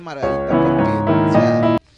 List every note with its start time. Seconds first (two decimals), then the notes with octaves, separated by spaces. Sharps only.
0.23 C#2 C#5
0.50 C#3 E3 B3 E4 C#5
0.65 B4
0.78 G#2 C#5
1.07 D#3 A#3 E4
1.34 A#2 D#5
1.63 E4